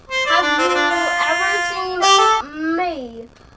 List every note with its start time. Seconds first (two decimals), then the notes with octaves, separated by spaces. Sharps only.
0.10 C5
0.26 D5
0.42 D4
0.58 C4
0.68 C4
0.74 D4
0.90 F4
2.02 G4
2.18 A4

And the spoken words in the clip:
Have you ever seen me